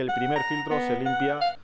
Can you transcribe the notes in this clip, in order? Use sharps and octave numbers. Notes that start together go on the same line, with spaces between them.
F#5
A#5
B3
F#5
F5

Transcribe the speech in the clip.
el primer filtro se limpia